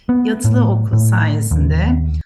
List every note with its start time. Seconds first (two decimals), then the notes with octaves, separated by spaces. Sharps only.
0.09 B3
0.44 A2
0.93 A2
1.51 D#2